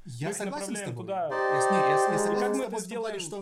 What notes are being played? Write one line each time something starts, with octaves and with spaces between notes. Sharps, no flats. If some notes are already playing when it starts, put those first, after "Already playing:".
D#4 G4 C5 D5
G#3